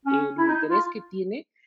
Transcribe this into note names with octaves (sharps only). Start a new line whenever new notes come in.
C#4
E4
D#4
F4